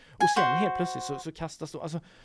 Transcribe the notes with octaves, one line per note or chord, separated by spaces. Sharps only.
G#5
F#4 C5